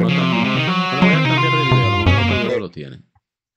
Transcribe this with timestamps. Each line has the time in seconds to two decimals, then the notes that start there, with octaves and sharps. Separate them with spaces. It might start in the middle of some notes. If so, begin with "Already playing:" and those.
Already playing: F3
0.09 C#3
0.21 C3
0.32 A#2 F#3
0.44 C3 G#3
0.55 C3 D#3
0.67 F3 F#3
1.01 F#3 G#3
1.13 D#3 C4
1.25 C3 D#4
1.37 F4
1.71 C3
1.83 G#2
1.95 F#2
2.06 F#2 C#4
2.14 G#2
2.18 F#2 A#3
2.29 G#3